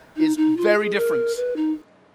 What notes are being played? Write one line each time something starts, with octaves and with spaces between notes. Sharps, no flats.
D#4
D#4
F4
G#4
A#4
B4
D#4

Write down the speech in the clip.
is very different.